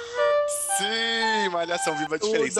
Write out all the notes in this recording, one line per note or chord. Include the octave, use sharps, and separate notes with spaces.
D5
G5
A5
G5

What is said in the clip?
Sim, Malhação Viva a Diferença.